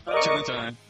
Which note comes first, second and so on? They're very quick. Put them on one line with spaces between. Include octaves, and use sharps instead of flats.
D5 D#5 A#4 C#6